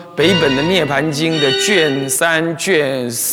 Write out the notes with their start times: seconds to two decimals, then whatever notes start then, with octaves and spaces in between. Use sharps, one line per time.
0.20 A1 B4 C#5 A#5 F6
0.65 B3
1.32 G4 F#6 A#6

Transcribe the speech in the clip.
北本的《涅盘经》的卷三、卷